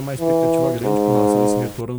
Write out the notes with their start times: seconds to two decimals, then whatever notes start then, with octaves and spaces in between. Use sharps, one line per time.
0.20 E3
0.84 G#2